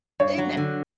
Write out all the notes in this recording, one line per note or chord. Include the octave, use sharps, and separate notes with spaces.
G2 C#5
F#3
D3